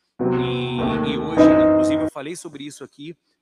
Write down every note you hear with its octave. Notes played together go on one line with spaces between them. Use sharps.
E2 C3 F#3 C4
D#2 D#3 A3
F#2 E3 C4 D#4 E4 C5